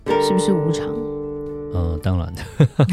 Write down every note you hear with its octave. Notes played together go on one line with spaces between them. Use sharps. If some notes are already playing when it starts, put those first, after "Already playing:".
D3 G3 A4 A#4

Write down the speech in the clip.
是不是无常？呃，当然，